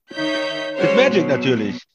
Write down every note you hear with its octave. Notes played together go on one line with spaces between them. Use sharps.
D#3 D#4 C#5 E5 G6 B6
G3 G#3 C#4 F#4 C5 C#5
B2 F#3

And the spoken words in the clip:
mit Magic natürlich.